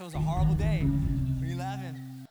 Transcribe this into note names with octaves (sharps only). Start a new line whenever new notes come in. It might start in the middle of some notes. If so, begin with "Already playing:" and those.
D#3
D#3
D#3
C#3
C3